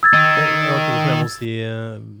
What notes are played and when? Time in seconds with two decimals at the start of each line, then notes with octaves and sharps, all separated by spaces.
0.03 E6 G#6 A6
0.14 D#3 D#4